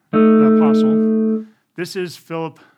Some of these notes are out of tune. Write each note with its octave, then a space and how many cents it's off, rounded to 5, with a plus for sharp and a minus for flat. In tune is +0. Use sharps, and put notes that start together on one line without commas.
A3 +0 D#4 +0